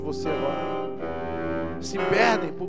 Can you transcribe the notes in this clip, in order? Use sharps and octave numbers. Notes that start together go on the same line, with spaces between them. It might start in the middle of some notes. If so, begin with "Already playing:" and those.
E3 F#3 G#3 C4 D4 D#4
E2
E3 F#3 G#3 C#4 E4 F4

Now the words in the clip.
você agora, não. se perdem por